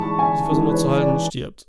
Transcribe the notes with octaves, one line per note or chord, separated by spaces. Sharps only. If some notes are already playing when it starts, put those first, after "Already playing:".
Already playing: G#2 E3 G#3 A5 B5 C#6
G#5
G#2 E3 G#3
B4
C#5
D5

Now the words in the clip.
sie versuchen noch zu halten, stirbt.